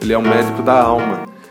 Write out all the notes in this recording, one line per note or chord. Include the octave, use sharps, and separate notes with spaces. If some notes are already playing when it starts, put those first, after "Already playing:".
A2 F#3 A3 A#4
D#3 F#3 A#3 A#4